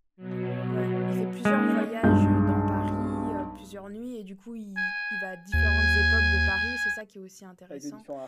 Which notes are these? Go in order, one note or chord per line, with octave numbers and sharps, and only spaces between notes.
B2 F#3
G#3 A#3 C#4 D#4
B1 G2 G#3 G6
G#5
D#2 G#5